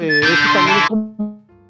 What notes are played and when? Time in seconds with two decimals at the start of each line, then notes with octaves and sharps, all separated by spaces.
0.09 A6
0.24 D3 G6
0.34 G6
0.46 C6
0.57 C6
0.67 E3 A5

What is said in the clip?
ese también es como